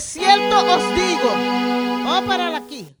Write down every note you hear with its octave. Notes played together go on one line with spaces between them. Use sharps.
G3 B3 G#4 B4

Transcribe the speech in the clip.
cierto os digo. Vamos a parar aquí,